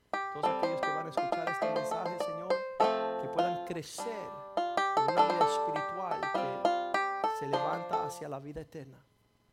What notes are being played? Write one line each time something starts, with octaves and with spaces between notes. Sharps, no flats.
G4
G3 C4 A4
C5
G4
F4
F4
G4
F3 A3 D4 C5
C5
A4
C5
D5
C5
F3 A3 C4 A4
F4
G3 D4
F4
G4
A4
C5
G3 D4 A4
C5
A4
G4
A4
G4
G3 C4 F4
F4
G4
A4
F3 D4 C5
C5
A4